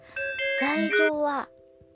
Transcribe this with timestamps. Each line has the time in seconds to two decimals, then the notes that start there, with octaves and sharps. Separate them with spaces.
0.16 C#5 G6 E7
0.39 C#5 C7 E7 G7
0.58 A#6 C#7 E7
0.74 G#3
0.90 G#4 F#6 A#6 D7